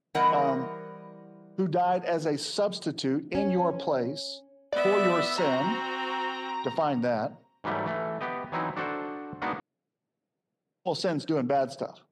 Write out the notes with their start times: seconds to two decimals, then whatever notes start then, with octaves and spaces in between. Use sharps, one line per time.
0.15 E3 G3 C4 A#4 D#5 F#5
3.35 C#4
4.73 B3 D5 E5
5.38 C4 F#4 A#5
7.64 G#2 E3 F#3 G3 A3
7.86 E3 A3
8.21 B3 G4 D#5
8.52 E3 F#3 C4 D#4 E4
8.76 D4 F#4 A4 C5
9.42 G#3 A#3 B3 D4 D#4 F#4